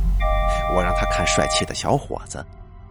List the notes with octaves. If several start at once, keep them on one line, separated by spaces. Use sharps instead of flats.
D#5 F5 G5 D6